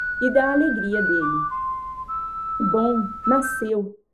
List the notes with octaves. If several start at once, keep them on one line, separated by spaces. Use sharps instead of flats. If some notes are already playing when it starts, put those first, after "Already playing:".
Already playing: F#6
G6
F#6
D6
C6
E6
E6
G6